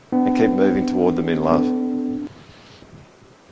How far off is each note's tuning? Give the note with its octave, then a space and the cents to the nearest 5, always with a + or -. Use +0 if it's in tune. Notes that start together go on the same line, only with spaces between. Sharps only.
B3 +35 D4 +5
B3 +40 D4 +0 A4 +0